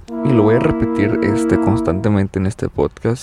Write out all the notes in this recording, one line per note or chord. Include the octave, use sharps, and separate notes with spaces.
A#3 E4